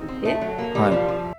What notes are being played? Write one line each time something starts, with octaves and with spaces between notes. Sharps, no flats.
C4
A3
F#3
A#3
G3
F3
F3